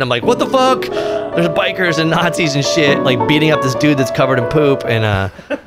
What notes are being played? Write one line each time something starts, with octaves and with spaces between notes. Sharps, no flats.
C#3 G#3 B3 D4 D5
B4
A4
F#4
G#4
E5
D5
E5
C#5
D5
E5
D5
D3 F#3 B3 D4 C#5
A4
C#5
D5
E5
D5
B4
D5
C#5
E5